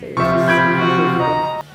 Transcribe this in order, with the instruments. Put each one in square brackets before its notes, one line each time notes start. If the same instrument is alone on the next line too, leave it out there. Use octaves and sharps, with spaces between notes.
[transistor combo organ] C3 F3 [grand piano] E5 C#6
[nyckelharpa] B5 [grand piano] G6 G#6 D7
[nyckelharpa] F#4
[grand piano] D#5 [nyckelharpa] A#5